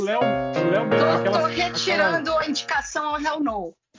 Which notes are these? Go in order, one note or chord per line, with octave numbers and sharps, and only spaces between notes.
D#5
C3 C#5 F5
D#3 C5 D#5
A#2 A#4 C#5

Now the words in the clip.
Léo, o Léo mesmo. Tô, aquela, tô retirando a indicação ao Hell No.